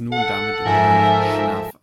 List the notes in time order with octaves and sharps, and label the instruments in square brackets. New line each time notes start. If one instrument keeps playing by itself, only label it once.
[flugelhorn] A4 [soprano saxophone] F#5
[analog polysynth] G#2 F3 E5 [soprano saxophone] A#4 [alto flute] G#5